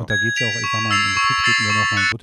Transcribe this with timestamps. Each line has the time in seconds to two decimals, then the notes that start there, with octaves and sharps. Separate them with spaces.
0.10 G#6
0.36 B6 D7 F7
0.64 C#6
0.91 E6 A6 C7 F7
1.17 C#6
1.44 E6 A6 C7 F7
1.70 C#6
1.97 F#6 A6 C#7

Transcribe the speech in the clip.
Und da geht es ja auch, ich sag mal, in, Betriebsräten werden auch mal, wird